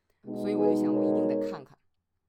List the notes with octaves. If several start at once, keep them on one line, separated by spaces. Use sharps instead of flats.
B2 G#3 B3 D#4
G#4 B4
A#4 C#5